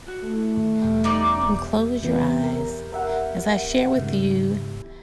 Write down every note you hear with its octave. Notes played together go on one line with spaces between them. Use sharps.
A3
D#4 D5
C3 E3 B3
A#4
A#4 E5 F#5
G#2 C#3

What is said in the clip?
And close your eyes as I share with you